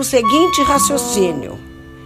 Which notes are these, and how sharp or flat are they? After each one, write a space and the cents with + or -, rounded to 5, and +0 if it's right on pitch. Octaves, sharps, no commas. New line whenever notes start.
C#6 +10
B3 -40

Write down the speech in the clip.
o seguinte raciocínio: